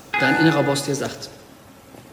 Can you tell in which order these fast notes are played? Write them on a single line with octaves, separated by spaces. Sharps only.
G#4 B3 D4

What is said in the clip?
dein innerer Boss dir sagt.